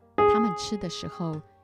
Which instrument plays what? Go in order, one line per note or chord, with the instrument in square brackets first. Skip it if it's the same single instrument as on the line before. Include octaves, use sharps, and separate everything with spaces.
[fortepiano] G#4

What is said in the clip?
他们吃的时候，